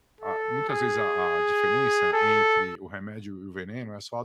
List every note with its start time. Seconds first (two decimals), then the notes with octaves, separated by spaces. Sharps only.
0.21 A4
0.69 G#4
2.13 A4